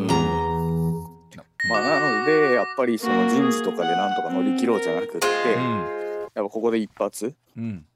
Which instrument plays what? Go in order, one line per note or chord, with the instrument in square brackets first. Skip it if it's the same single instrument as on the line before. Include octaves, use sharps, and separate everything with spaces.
[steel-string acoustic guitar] E2 A#5
[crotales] A#6
[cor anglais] F#4 [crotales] D6
[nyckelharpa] A#3 F#4
G#4
F#5
C4
A#4
[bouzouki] G#3 F4 C5